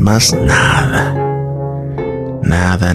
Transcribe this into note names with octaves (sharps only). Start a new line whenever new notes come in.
B2
C3 A4
C#3
C3
C#3
G#4
C#3
C3 A4